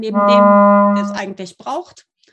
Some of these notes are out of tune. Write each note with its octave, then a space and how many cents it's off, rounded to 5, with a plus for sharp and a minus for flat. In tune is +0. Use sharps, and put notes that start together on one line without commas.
G#3 -40